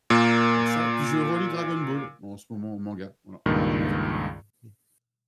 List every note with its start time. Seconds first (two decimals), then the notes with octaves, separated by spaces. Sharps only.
0.10 A#2 A#3
3.46 C#2 G2 A#2 D#3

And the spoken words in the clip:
faire ça. Et puis je relis Dragon Ball en ce moment en manga. Voilà, dernier. Ah,